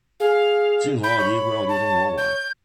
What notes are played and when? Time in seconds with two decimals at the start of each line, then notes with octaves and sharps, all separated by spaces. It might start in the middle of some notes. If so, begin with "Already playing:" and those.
0.20 G#4 F5
1.03 B5 G6
1.19 C#5 B5
1.69 A5
2.18 G6